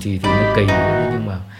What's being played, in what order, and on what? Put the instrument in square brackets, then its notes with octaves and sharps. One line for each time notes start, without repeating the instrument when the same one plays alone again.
[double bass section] G#1 [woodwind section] D#4 G4 B5 [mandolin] D5
[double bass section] D#3 [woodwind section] E3 F#4 [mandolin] D#4